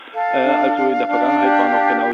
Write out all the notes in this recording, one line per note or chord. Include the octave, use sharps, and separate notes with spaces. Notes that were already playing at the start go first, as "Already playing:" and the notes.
A4 F5
D4
D4
D4
G4 F5
D4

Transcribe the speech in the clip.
Äh, also in der Vergangenheit waren auch genau